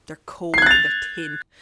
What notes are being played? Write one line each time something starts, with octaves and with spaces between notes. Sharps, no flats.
F#6 G#6 A6 C7 F7